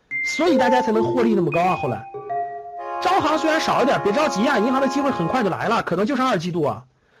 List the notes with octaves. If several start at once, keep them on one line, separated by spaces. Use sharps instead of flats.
C7
C5
A5
F4
F4
D#7
G5
G#4
F5
F4 G#4 C#5 D#5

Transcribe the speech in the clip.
所以大家才能获利那么高啊。后来，招行虽然少一点，别着急啊，银行的机会很快就来了，可能就是二季度啊。